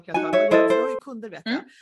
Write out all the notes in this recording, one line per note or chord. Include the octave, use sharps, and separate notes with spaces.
D#4 F#4 G#5
C#5 E5
E4 A4 C5 D#5
C5